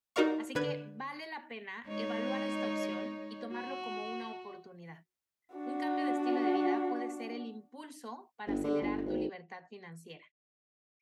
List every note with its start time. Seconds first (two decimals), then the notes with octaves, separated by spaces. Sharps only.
0.16 D#4 F#4 A#4 D5 F5 C#6
0.55 D3 B4 G#6
1.87 G#3 D#4 C#5
3.51 F#4
5.55 D4 F#4
8.47 G1
8.64 D3
8.82 G1
9.06 G#1